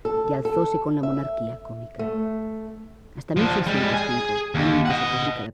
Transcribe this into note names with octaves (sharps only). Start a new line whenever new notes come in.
A4
A4
E5
A3
F3 D4
G3 G#3
G#4 G#5
D#2
D#5 F#5